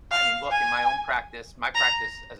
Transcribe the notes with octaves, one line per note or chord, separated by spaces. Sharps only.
F5
G#5
A#5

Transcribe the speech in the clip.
I mean, look, in my own practice, my practice as